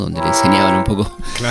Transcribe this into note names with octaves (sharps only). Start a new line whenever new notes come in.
E4 G4 A#4 B4 C#5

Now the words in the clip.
Donde le enseñaban un poco